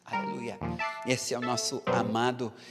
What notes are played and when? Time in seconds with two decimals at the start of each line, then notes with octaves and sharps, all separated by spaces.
0.13 G3 A#4
0.61 D#2 A#2 F3
0.79 E5 A5 D6 F#6 C7
1.42 A4 E5
1.87 F#2 B2 F#3 G3 B3 C4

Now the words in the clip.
Aleluia. Esse é o nosso amado